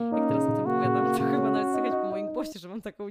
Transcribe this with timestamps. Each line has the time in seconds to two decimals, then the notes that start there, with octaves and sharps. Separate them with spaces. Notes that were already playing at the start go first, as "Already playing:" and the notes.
Already playing: A#3
0.12 C#4 D#4
0.30 C#3
0.48 C#3
0.66 A#3 F#4
0.84 C#3
1.02 A#3
1.19 C#3 F#4
1.38 C#4
1.55 C#4
1.74 D#4
1.91 D#4
2.10 D#4
2.27 D#4